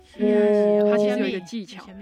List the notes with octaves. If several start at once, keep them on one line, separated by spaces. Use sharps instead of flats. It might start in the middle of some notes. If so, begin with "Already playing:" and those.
G#3